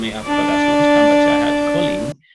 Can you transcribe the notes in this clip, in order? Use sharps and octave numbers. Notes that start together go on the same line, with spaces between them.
D4 D5